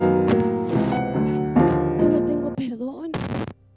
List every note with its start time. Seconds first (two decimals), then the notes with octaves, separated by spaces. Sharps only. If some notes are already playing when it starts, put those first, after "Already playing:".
Already playing: F#2 D#3 F#3 B3 F5
0.28 A2 F#3 A#3
0.70 C#2 C3 E3
0.92 F#5
1.14 D2 D3 F#3
1.56 D#2 D3 F3 F5
1.99 A#2 F3 G#3